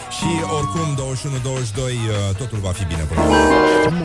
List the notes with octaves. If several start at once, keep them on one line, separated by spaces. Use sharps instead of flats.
G2 G3 A#5
C#6
D#3 A3 D4 F4 A4 A#5
B3 G4 C#5 G#5 B5 G6
C#4 F#4 D5 C6
D#5 F#5 C6
A4 D5 G5